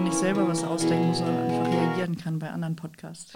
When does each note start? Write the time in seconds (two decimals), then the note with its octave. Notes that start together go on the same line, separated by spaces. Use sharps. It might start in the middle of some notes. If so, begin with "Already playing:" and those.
Already playing: A#3 C#4 E4
0.12 E3
0.35 E3
0.58 A#3
0.80 B2 E4 G#4
1.03 B2
1.26 B3
1.49 G#3
1.65 G#4
1.72 A#3 F#4 A#4